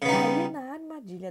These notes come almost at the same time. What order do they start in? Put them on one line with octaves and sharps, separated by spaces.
C#3 B3 D#4 G3